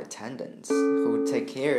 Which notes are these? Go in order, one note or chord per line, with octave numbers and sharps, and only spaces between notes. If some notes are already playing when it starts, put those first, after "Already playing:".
C#4 A4